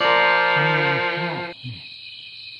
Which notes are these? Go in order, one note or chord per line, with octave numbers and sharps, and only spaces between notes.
F3 A#4 D5